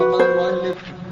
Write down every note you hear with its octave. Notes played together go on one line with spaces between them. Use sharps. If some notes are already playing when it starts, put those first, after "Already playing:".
Already playing: F#4 B4
C5